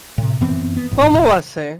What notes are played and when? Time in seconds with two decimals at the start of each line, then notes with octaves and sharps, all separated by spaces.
0.18 A2 C3
0.41 F#2 E3 B3 C4
0.77 B3
0.91 A1 G#2
1.14 D#1 G#2